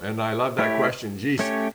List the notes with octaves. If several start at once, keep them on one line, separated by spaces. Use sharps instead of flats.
A3 E4 G4 C#5
A3 C#4 G4 C#5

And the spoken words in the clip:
And I love that question. Geez,